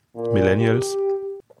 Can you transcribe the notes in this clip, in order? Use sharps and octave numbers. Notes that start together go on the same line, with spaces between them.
A#2
G4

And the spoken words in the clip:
Millennials